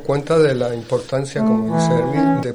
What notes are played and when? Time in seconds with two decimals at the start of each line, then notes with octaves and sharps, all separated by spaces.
1.37 A3
1.67 E3
2.14 C#4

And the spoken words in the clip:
cuenta de la importancia, como dice Hermi, de